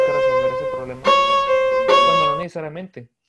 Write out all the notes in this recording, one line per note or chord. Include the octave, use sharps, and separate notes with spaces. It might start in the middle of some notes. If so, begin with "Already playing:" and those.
Already playing: C5
C#5
C5
C#5